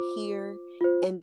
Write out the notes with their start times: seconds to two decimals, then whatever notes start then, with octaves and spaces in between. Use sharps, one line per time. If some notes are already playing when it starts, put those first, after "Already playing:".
Already playing: F4 C5 D6
0.81 F4 C5